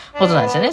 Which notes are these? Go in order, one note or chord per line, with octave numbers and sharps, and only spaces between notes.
D4
B3
B3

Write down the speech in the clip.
ことなんですよね。